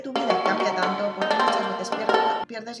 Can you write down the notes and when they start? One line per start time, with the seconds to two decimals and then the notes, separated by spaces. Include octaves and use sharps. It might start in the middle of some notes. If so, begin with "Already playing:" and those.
0.16 A#3
0.30 F#3
0.46 D#3
0.60 F#3
0.83 D3
1.22 D#4
1.31 D4
1.40 C4
1.48 A#3
1.92 D4
2.09 A#4
2.14 A4